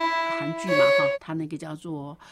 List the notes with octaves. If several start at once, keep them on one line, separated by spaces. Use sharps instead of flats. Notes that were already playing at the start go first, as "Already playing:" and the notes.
Already playing: E4
C#5